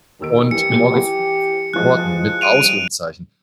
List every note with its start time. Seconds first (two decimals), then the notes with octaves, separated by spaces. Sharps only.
0.21 D#2 D#3 E6 D7
0.51 E3 G4 C#7
1.74 E3 F3 G#3 F#6
2.41 G3 D7 D#7 F7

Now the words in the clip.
Und im Mit Orgi- Ausrufezeichen. Corten mit Ausrufezeichen.